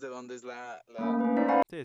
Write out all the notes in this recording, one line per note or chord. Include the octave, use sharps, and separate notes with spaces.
A3 A#3 C#4
C#4 B4
C#4 D#4 C5 D5 B6
B4 F5 F#5 G#5 B5 C#6